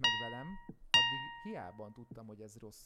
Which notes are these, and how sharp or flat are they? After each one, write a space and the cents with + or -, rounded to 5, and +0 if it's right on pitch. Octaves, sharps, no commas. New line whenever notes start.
A#5 +25
A#5 +5